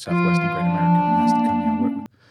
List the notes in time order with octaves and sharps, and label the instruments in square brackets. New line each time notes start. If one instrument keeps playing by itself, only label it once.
[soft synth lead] F3 [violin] F4
[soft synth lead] E3
[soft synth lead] F3 [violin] D4
[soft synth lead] E3
F3
A3
A#3
A#3
A#3
A#3
A3
A#3
C#4